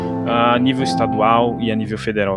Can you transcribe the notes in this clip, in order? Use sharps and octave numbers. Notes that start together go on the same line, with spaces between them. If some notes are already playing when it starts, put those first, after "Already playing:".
Already playing: A2 F3 A3 C4 A5
A2 F3 A3 C4 G5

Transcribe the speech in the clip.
a nível estadual e a nível federal?